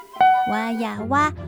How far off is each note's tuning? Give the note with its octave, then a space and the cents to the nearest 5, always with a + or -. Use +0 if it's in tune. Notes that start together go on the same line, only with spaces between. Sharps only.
F#5 +15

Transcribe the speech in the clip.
挖呀挖，